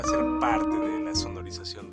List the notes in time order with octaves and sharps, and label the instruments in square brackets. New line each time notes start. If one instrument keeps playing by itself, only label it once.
[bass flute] D#4 [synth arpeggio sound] D5 D#6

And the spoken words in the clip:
a ser parte de la sonorización